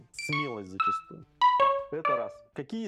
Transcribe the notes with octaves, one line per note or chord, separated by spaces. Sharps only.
D7
C#6
E6
B5
C#5
D5